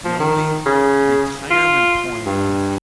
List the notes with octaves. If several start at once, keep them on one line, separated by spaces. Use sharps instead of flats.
F3
D#3
C#3
F4
G2